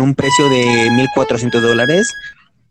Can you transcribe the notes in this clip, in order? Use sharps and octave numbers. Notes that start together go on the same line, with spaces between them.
B5
G#5
A4
G#6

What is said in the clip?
un precio de 1.400 dólares.